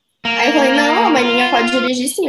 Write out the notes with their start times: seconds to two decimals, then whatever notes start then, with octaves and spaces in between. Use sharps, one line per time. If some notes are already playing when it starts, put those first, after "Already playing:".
0.25 A#3
1.18 F4